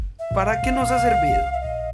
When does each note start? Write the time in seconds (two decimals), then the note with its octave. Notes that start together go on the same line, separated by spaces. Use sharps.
0.19 E5
0.43 F5
1.53 E5
1.61 D#5